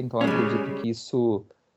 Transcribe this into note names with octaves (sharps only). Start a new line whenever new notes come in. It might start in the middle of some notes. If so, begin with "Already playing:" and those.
C#3 G3 G#3 C#4